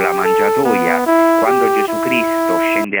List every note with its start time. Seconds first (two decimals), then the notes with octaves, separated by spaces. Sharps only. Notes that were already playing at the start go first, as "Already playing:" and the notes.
Already playing: G4
0.24 A4
0.65 B3
1.06 E4
1.47 G4
1.88 E4